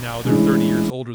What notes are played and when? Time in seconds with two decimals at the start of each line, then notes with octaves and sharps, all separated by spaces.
0.25 E3 G#3 A3 C#4 D4 E4